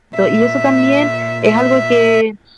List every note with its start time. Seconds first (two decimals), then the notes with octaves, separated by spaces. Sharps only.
0.14 A#2 E5
1.45 E5